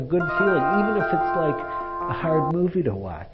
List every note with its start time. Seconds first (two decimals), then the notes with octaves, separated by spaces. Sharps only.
0.20 F4 F5
0.29 D#5
0.37 A3 F5
0.47 G5
0.60 F4
0.73 F5
0.80 A3
1.00 A3 G5
1.21 F4
1.40 F4
1.60 F4
1.80 F4
2.00 F3
2.20 C4